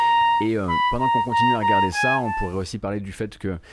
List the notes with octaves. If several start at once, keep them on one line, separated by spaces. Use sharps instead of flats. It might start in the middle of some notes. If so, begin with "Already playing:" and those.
Already playing: A#5
B5
A#5
A#5
A#5
G#5
A5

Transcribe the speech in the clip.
Et euh, pendant qu'on continue à regarder ça, on pourrait aussi parler du fait que